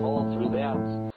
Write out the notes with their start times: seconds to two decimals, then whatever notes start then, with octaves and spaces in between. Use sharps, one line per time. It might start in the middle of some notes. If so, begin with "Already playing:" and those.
Already playing: A2 A3
0.16 A2
0.45 A2
0.74 A2